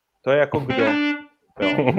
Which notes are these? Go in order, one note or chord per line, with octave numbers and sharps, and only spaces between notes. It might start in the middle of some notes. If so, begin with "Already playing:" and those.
C4
C#4
D4
D4